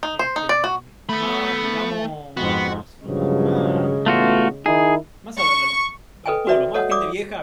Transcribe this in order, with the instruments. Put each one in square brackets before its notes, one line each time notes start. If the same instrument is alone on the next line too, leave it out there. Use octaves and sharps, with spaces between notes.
[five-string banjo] D#4
C5
D#4
D5
F#4
[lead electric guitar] A3 [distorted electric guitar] B3 B5
[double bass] F2 G#2 [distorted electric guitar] B3 [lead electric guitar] F#4
[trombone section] G2 F3 F#3 [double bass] C#3 G#3
[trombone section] A1 B3 [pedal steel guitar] A3 F4 F#4
[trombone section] D#3 D#4 E4 [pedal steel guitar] G#4
[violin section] C#6
[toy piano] A4 B4 D#5 G5 G#5
F#4 B4 D5 E5
A4 C#5 D#5 F#5
D5 D6 D#6